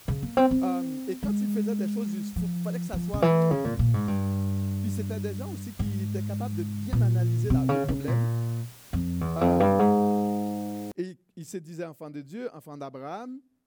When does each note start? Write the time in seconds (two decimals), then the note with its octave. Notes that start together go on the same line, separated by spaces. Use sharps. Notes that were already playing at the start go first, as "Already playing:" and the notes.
0.08 C#3
0.22 A#3
0.37 C4
0.51 C4
1.23 G#3
2.36 F3
2.93 F3
3.14 C#3
3.22 E3
3.51 C#3
3.64 A#2
3.79 A#2
3.94 G#2
4.08 G2
5.79 G#2
6.93 A#2
7.50 C3
7.69 C#3
7.88 C#3
8.08 A#2
8.93 F2
9.21 E2
9.41 F2
9.60 G2
9.79 G#2